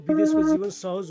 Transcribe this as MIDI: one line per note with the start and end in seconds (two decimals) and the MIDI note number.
0.09 0.56 63